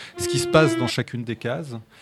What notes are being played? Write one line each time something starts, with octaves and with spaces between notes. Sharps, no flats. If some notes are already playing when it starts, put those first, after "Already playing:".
F4
E4